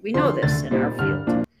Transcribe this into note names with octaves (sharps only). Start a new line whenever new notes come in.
D3 F3 C4 C6
D2 D3 A3 A6
A#2 G3 C4 D#4
G2 D3 G3 F6
A#2 F3 A#3 D4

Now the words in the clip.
We know this in our field.